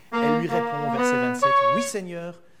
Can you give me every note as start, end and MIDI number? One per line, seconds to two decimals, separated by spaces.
0.12 0.37 58
0.49 0.95 58
0.97 1.35 59
1.41 1.84 73